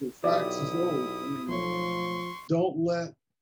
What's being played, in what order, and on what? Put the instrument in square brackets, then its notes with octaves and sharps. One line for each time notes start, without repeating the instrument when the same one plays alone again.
[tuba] B1 [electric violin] E4 D#6 [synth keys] F#4 G4 [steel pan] D5 E5
[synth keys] B1 A3 C#5 [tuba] F3 [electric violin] C6 C#6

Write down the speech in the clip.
Well, fax is old. I mean, don't let